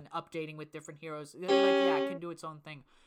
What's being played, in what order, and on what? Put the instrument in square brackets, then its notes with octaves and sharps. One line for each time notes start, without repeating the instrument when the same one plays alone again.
[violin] C#4 [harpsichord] G4 G#5